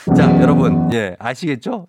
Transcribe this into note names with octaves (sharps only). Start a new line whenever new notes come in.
F#1 E2 B2